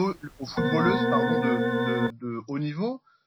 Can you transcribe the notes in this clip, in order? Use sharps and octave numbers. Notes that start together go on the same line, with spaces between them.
B2 A#3 A#4 C5 F#5 A6